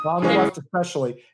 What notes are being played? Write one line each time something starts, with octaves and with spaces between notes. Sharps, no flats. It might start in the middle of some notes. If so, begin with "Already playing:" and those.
Already playing: D#6
C#3 E3 G#3 C#4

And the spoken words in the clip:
On the left, especially.